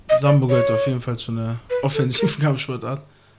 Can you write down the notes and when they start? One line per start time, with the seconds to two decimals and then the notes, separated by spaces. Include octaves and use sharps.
0.09 D#5
0.25 D5
0.49 C#5
1.70 B4
1.94 A4
2.18 A#4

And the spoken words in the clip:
Sambo gehört auf jeden Fall zu einer offensiven Kampfsportart.